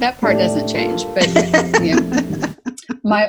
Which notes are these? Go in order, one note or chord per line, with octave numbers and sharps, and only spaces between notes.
A2 A3 D4 G4 D5
G3 A#3 F4 A4
F2 C3 F3
C2 A#2 F3 A3 D4
D#2 D#3 G3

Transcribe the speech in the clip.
that part doesn't change, but you know, my